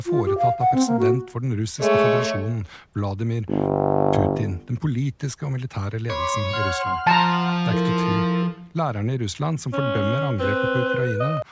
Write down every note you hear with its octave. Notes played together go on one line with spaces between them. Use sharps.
F4
G4
F5
F#5
C4
A#3
F#4
G#3 A3 C#5
G1
C#5 B5 C6 D6
F#5 C6 F6
F3 A5 A#5
E4 A4 A#4
C#4
C4 B4
D#5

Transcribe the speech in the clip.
er foretatt av president for den russiske føderasjonen, Vladimir Putin, den politiske og militære ledelsen i Russland. Det er ikke til å tru. Lærerne i Russland som fordømmer angrepet på Ukraina,